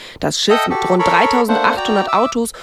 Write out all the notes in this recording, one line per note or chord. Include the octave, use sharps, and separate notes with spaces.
A4 D#5 E5 F#5 G5 D#6
F#4 G4 A4
A4 A#4 C#5 B5
A3 A#3 D4 C5 F#5
F#4 D5 G5 A#5
E5 D6 E6